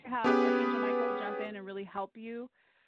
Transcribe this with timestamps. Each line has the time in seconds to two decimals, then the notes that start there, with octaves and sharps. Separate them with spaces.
0.24 B3 C#4 G4 G#4 B4